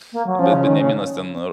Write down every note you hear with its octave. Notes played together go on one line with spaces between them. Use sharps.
A#3
F#3
F3 C#4
C#3
D#3
C#3